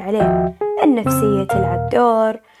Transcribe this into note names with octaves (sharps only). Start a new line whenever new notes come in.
D#2 F3 F#4 D#5 E5 G5
G#4
F2 C#3 C4 E6
D#2 A#2 A#4 F5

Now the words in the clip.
عليه. النفسية تلعب دور